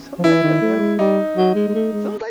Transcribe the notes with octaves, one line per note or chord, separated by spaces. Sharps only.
F3
E3 E4
D#3
A3
G#3
G3 D#4
F#3
G#3
G#3
A3
G#3